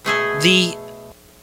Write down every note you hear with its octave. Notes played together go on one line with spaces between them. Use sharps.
B2 A3 G#4 A4